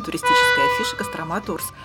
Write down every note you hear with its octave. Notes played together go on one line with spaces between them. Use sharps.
B4